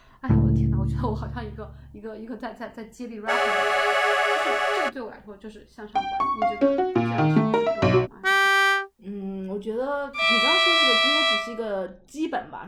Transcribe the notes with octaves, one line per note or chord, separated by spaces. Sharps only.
C#2 A2
G#4 C#5 D5 E5 F#5
G5
C#6
F5
C#4
F#4
A#2
D#3
A3
A#4
E5
B1
F#3
G4
E5 D6